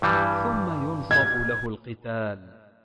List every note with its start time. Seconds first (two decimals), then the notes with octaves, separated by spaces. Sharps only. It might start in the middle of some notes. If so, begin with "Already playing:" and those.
0.02 G2 E3 G3
1.11 G#6